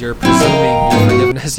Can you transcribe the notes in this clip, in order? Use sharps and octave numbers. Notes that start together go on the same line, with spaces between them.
C4 E4
A#4 D#5 F5 G5 G#5 A#5
G#2 B3 D#4 F4
F#4 F#5